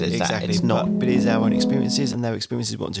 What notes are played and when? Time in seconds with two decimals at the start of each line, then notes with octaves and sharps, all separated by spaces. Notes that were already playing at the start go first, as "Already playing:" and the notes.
Already playing: F3
0.48 F3
0.57 F#3
0.86 G#3
1.09 C#4
1.15 G#3 B3
1.43 G#3 B3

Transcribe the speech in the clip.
Exactly, exactly. It's not but, but it is our own experiences, and their experiences we want to